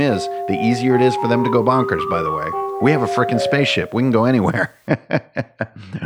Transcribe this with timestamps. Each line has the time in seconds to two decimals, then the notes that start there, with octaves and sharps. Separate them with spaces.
0.08 G4 F5
0.50 G4 F#5
0.90 G4 G#5
1.18 A#5
1.31 G4
1.44 B5
1.72 G4 D#6
1.99 D6
2.12 B4
2.25 C#6
2.53 G4 G5
2.80 F5
2.93 G4
3.08 F5
3.34 C#5 D#5